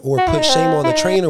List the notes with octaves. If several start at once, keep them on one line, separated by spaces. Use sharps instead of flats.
F#4
E4
D#4
C4
E4
D#4